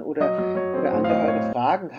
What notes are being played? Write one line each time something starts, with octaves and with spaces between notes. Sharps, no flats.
F#3 D#5
F#3
F#3 C#5
C4
A2 C5
F5
A2 D#5
A2 C#5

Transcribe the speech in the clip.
oder, oder Angehörige fragen